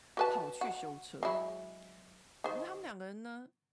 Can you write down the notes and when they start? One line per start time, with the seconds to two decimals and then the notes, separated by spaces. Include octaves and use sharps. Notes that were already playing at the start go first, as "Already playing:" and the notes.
0.17 F#4 B4 A5
0.61 F#4
1.23 F#3 G#3 E4
2.44 D#3 C5